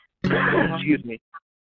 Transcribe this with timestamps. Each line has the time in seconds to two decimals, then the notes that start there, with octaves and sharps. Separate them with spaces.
0.24 C#3 F#3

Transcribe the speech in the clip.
excuse me.